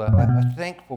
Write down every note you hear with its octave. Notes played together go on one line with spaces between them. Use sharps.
A2
F#2
C3
A2
B2